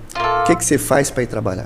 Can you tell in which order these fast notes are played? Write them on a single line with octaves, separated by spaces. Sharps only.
F4 A#3 A4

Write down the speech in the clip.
O que, que você faz para ir trabalhar?